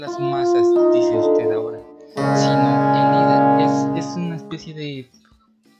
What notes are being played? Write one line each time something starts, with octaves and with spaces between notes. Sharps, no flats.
F4
D#4
D3
A#2 C#3 G#3 C#4